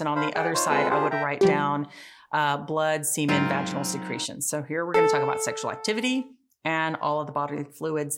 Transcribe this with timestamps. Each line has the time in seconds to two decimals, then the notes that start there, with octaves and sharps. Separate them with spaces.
0.16 D4 C5 F5 B5
0.35 G#4 D5 F#5 G5
0.54 D#4 F4 C5 C#5
0.69 G#3 C4 F4 A4 B4 E6
0.90 C#4 D4 F4 G4 G#4 C5
1.11 E5 G5 A#5
1.41 F3 G3 G4
3.29 G#2 F#3 C4 F4 A#4
4.94 A4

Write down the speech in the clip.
And on the other side, I would write down uh, blood, semen, vaginal secretions. So here we're going to talk about sexual activity, and all of the bodily fluids